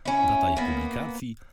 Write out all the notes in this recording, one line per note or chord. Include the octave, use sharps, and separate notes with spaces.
C#4 E4
A#3 B3